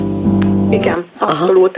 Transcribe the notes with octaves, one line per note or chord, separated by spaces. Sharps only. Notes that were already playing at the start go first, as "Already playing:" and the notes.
Already playing: G1 G2 E3
G1 G2 E3
B2 A3 G4 D5